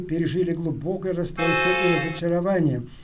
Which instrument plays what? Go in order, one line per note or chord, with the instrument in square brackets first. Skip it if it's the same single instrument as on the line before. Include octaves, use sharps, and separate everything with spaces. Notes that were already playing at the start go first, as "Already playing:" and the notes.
[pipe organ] F#4 A4 C5 F5 G#5